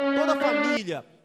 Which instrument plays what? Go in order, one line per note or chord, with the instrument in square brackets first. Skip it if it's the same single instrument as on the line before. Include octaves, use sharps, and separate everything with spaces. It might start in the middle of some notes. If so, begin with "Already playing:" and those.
Already playing: [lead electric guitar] C#4
D4